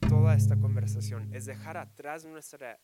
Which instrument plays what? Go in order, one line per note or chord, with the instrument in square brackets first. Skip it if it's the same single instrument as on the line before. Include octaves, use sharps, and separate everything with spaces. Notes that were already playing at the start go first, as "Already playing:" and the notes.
[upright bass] G#2 C3